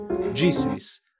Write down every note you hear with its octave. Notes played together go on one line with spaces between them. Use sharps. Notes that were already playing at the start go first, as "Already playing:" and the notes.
Already playing: G#3
F#3 F4
G#3
C#4
D3 C4